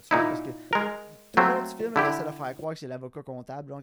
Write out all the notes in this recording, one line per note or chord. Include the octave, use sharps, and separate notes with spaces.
A#2 D#4 E4
G#3 A#4
F#3 A3 A#3 C4
D3 E4 G4